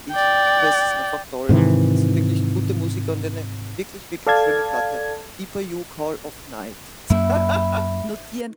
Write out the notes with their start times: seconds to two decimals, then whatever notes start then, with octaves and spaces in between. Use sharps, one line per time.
0.12 D5 G5
1.49 G#2 C3 D#3 E3
4.27 A4 D5 F5 A5 G#6
7.10 F#2 A#3 E4